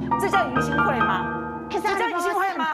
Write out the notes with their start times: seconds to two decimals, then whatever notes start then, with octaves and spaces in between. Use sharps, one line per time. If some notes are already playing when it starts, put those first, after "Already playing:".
Already playing: D2 C3 F3
0.11 A#5 D6
0.33 D6 F6
0.56 D#2 D#3 D#6 G6
0.72 G6
0.78 D6 F6
1.00 D#6 G6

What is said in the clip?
这叫迎新会吗？可是这叫迎新会吗？